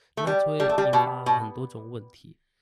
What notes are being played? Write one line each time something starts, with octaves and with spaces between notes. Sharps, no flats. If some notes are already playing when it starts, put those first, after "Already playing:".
A3
G3
G3
A3
G3
B2
B2